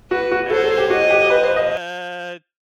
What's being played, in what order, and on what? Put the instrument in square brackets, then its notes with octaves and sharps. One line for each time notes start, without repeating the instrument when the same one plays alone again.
[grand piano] F#4 [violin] B4
[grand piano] F#4
[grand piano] A4 [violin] C5
[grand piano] A4
G4
[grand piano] F#4 [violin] D#5
[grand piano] G4
B4
C5
D#5